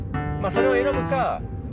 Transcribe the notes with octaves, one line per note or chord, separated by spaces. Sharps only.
D3
G3 D4 G4
E3